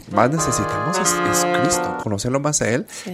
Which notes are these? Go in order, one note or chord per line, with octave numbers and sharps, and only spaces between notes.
D3 F3
D#3 F4 G#4 D5 G#5
F#3
D3 F3
B3 D4 F#4 A#4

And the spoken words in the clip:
más necesitamos es, es Cristo, conocerlo más a Él Sí.